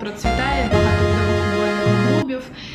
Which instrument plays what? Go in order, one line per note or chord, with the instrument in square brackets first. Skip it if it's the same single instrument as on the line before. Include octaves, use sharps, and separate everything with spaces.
[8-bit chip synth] B1 F5
[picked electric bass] F#1 E2 G#2 [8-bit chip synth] F4 G#4 D#5
[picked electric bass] A#2 G3 G#3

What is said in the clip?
процвітає, багато відомих футбольних клубів.